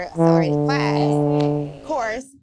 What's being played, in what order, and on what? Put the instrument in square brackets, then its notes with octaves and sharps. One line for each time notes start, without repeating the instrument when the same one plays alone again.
[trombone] E3
D3